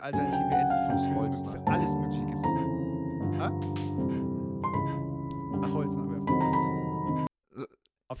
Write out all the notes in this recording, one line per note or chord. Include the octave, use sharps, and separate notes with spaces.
D2 C#3 F#3 G#5
G5
F#5
F5
F#2 C#3 F#3 G5
D#2 D3 G3 A5
F2 C#3 E3 A#5
G2 D3 F3
F2 C3 E3 G3
C6
C#2 C#3 E3 B5
F#2 D3 G3
F2 C3 D#3 F#3 B5
A#5
B5
C3 D#3